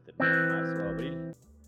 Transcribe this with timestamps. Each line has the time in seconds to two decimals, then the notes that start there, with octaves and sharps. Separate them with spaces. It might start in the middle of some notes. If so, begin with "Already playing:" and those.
0.20 E3 C4